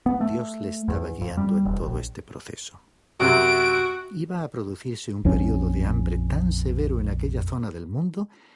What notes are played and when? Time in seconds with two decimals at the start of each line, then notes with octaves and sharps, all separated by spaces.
0.06 B3
0.21 A3
0.88 E2
1.21 F2
1.37 G3
1.65 E1
1.83 A#1
3.20 F#2 C3 F#4 D7
5.25 A#1 F2 C#4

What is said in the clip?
Dios le estaba guiando en todo este proceso. Iba a producirse un periodo de hambre tan severo en aquella zona del mundo